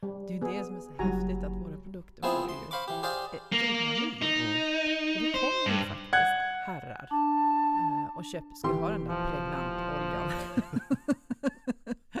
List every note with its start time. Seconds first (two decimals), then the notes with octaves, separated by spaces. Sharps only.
0.03 G3
0.42 B3 G#4
0.99 F#1 F#3 G3 F#4 G#5 A#5
2.23 F3 B3 C4 E4 G#4 C5
2.49 C6
2.71 C5 F5 B5 C#6 D6
2.88 E3 G4
3.03 G4 G#4 C5 D5 F5 G5
3.52 A#3
4.22 D#4
5.34 C5
5.66 G2
6.13 F#5 F#6 G#6
7.11 D4 A5
8.64 D#1 E3 G4 C6
9.09 F3